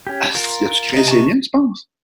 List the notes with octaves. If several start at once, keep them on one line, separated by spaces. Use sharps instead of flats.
C#4 G4
F4 A#4
C3 D#4
A5 C#6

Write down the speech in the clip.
Ah, as-tu créé ces liens, tu penses?